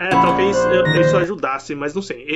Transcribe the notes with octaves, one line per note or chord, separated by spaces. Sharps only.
A#1 C#4 E4 F#5
C#4 D4
C5 F#6
D#3 A#6
C5